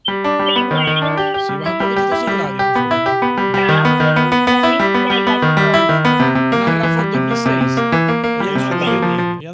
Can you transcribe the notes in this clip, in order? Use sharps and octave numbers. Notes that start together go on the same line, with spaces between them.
G3
D4
G3
B3
D#3
D#3
D4
G4
G4
G3
E4
G3
G4
E4
G3
G3
G4
B3
E4
G4
B3
G3
G3
D#3
B3
D#3
B3
B3
B3
E4
G3
B3
G3
B3
D#3
G3
E4
D#3
B3
C3
C3
A#3
E3
E3
G3
C3
A#3
C3
C3
A#3
E3
A#3
A#3
G3
C3
F3
A#3
F3
F3